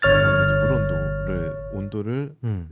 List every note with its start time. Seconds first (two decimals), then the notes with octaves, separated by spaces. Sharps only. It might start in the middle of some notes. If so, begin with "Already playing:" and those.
0.02 G1 C#5 F6 A6